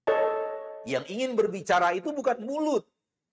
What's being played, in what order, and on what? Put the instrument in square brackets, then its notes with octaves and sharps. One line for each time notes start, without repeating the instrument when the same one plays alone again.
[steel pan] A4 C#5 D#5 A5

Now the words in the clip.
yang ingin berbicara itu bukan mulut,